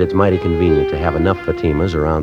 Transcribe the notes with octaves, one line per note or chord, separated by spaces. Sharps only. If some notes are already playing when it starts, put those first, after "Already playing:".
Already playing: G4
G#4
G4
F4
F4
F4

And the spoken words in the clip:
it's mighty convenient to have enough Fatimas around